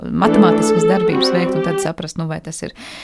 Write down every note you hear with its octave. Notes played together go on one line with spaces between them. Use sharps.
E3 A3 D4 A4
G3 C4 F#4
G4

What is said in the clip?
matemātiskas darbības veikt, un tad saprast, nu, vai tas ir